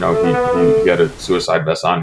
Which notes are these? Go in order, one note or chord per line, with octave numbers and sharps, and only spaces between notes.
A3
B3
B3
B3
A3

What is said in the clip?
know he, he he had a suicide vest on.